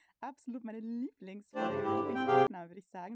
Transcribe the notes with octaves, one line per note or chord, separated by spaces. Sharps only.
E3 A3 D4 G4 C5 D5
G2 C#3
G#2 E4 G4
D3
C4 G5
C3 G4 G#4 F5 G5